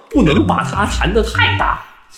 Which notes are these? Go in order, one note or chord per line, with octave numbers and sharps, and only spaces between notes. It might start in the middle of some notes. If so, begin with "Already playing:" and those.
A1
F#2
F3
C3
E2
A#1
A1
A1
G2
G2
G1